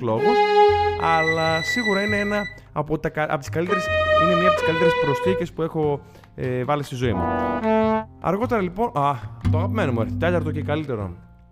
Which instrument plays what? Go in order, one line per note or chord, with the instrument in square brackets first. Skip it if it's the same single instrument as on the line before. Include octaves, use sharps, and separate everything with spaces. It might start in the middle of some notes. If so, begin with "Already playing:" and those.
[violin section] G#4
B6
[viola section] D#5
B4
[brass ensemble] G2 A#2 E3 B3
A3
[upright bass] G2 B3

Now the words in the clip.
λόγους, αλλά σίγουρα είναι, ένα από τα, από τις καλύτερες, είναι μία από τις καλύτερες προσθήκες που έχω ε, βάλει στη ζωή μου. Αργότερα λοιπόν, α, το αγαπημένο μου έρχεται, τέταρτο και καλύτερο.